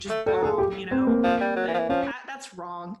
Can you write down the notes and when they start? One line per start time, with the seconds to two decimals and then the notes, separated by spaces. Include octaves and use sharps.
0.10 A3
0.26 G3 A4
0.34 F#3
0.43 D3 G#4
0.58 G4
0.91 C4
1.07 A#3
1.24 F3
1.41 G3
1.56 F#3
1.68 E3
1.74 F3
1.78 E3
1.89 F3 C#4